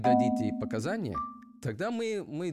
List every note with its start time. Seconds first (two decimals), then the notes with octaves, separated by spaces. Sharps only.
0.04 A3 B3 C4 D#5 F#5
1.15 D6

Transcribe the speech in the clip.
дадите показания, тогда мы, мы